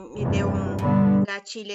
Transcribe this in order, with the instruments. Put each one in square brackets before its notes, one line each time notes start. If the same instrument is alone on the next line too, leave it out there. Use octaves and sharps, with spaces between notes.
[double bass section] F1 E2 G2
[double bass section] B1 D3 B3 [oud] G2